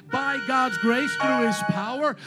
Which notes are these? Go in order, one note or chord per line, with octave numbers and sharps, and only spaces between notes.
A#4 F#6
D#5 G#5 C#6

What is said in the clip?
By God's grace, through his power.